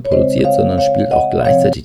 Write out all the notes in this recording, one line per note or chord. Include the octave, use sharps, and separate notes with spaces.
C#5
C#3 G#3 C4 C5 D#5
C#5 F5
C#5 F5
D#5 F#5
C3 F3 C4 C#5 F5